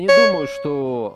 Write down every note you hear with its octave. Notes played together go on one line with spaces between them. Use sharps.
C#5